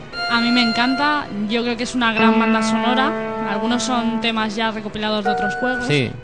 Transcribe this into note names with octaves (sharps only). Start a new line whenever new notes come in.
F5 F6
A3 E7
A#4 D#5 F#5 F#6